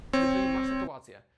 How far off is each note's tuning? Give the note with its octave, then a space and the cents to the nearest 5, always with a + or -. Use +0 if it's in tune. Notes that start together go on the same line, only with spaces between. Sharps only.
C4 +10 C#5 +0